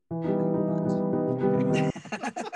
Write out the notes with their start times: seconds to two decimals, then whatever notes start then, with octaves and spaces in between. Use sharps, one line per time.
0.11 E3
0.24 G3 B3 D#4
0.40 E3
0.54 G3 B3 D#4
0.68 E3
0.82 G3 B3 D#4
0.98 E3
1.13 G3 B3 D#4
1.27 C3
1.41 D#3 G3 B3
1.55 C3
1.70 D#3 G3 B3